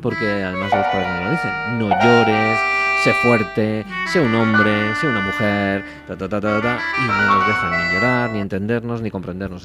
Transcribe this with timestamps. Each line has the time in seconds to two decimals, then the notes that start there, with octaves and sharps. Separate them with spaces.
0.10 E4
0.53 C#5
0.63 B4
0.72 A#4 D5 F#5
0.83 A#4
0.88 B4
0.99 B4
1.05 A#4
1.20 A#4
1.91 F#5
2.00 A#4 E5 G5
2.32 G4
3.91 F#4
4.06 E4
4.22 D4
4.38 C#4
4.54 D4 D6 F#6
6.46 C#4
6.61 D4
6.77 E4
6.93 G4
7.08 A#4 E6
7.19 F#6
7.28 C#6 E6
7.40 F#5
7.72 E5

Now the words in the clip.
Porque además los padres nos lo dicen. No llores, sé fuerte, sé un hombre, sé una mujer, ta, ta, ta, ta, y no nos dejan ni llorar, ni entendernos, ni comprendernos.